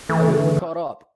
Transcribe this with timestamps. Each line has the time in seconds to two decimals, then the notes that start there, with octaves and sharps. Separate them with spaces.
0.09 E3 A3
0.23 C#3 A3
0.38 D3 E3